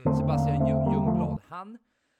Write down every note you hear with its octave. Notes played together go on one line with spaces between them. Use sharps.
E2 D3 A3 C4
A#3 D4
A3 C4
G3 A#3
F3 A3